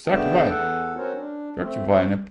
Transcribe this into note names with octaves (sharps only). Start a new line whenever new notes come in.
C#3 A3 B3 D4 G5 A5
E2 A4 F#5
C4 C#4 F#4 A#4 C5 C#5
D4
A3 C4
E2 C5